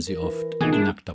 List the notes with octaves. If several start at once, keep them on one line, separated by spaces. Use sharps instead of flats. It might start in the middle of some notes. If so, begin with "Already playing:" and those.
A#4
E3
B2 E3 F3 D#4 G#4
D4 E4